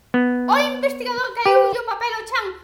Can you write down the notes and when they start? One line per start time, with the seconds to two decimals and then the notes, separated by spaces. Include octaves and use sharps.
0.14 B3
1.45 G4